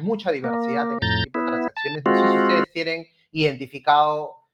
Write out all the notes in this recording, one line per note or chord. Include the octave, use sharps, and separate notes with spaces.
A#3
F2 A2 A#5 G6 A6
B3 E4
A5
G#3 C4 F4 F#4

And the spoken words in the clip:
mucha diversidad en ese tipo de transacciones. No sé si ustedes tienen identificado